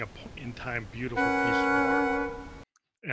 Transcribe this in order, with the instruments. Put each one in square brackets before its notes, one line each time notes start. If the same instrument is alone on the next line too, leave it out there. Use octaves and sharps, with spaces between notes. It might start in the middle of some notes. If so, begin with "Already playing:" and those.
[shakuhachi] C#4 [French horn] A#4 [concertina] B4 [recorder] F#5